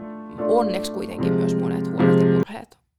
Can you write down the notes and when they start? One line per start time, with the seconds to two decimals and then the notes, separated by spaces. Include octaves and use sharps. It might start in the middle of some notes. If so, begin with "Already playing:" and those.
Already playing: A3 D4 F4 A4
0.38 A3 D4 F4 A4
1.18 C3 F3 G#3
1.99 C3 F3 G#3